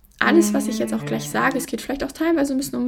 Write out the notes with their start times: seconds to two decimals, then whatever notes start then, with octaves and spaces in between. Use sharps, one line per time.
0.23 G#3
0.64 A3
0.97 D3
1.34 E3